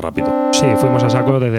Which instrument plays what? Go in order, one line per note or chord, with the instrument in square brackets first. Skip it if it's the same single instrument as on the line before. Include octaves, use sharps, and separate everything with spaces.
[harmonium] C4 D4